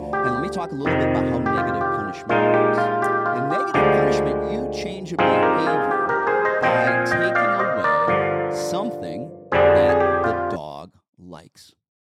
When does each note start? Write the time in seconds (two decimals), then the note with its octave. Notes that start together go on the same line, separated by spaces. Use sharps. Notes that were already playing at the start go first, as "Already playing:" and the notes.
Already playing: D2 D3 F3
0.13 G4
0.85 F2 C3 D#3
1.46 G4
1.58 F4
1.81 G4
2.29 A#2 G#3 D#4 F4
2.54 G4
2.78 F4
3.02 G4
3.26 F4
3.50 G4
3.74 D2 D3 F3 G#3 G4
5.19 G2 F3 C4 D#4 F4 G#4
5.43 G4 A#4
5.67 F4 G#4
5.91 G4
6.09 G4 A#4
6.27 G#4 C5
6.45 C5 D#5
6.63 A#2 F3 C4 D#5 G5
6.87 F5 G#5
7.11 D#5 G5
7.35 D5 F5
7.59 C5 D#5
7.84 A#4 D5
8.08 G2 D3 F3
9.52 F2 D3 G3 D4 G#4 C5
9.89 G#4
10.00 G4
10.24 F4